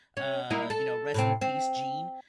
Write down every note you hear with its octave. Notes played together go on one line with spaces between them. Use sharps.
C#4
A#3 E4 D#5
A4
A2 C3 C4
C4